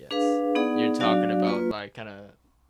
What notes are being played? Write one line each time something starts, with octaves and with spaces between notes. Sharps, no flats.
D4 G#4 B4 F5
B3 D#4 G#4 D5 F#5
F#3 D4 F#4 D5 F5
A#3 F4 B4